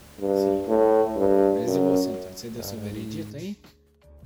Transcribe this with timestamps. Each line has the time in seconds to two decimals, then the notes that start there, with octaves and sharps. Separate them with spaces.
0.20 G2
0.68 A2
1.16 G2
1.65 F#2